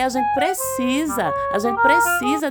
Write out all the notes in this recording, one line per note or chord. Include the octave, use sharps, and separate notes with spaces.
G#5
F#5
C5
G3
C#5
G4
A#4
F4
G#4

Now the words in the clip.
a gente precisa, a gente precisa